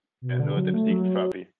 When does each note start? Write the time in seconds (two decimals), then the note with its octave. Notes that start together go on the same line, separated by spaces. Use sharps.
0.22 B2
0.40 D3
0.56 F#3
0.73 A3
0.91 F#3